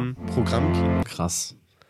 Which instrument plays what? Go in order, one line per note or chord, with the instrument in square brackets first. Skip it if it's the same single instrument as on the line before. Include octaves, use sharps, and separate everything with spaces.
[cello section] F2 C3 F3 A3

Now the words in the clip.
im Programmkino. Krass.